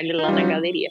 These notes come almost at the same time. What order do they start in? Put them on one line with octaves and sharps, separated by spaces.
D#4 F4 G3 C#4 F#3